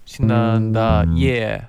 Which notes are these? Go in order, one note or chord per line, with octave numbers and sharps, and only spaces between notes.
A2
E2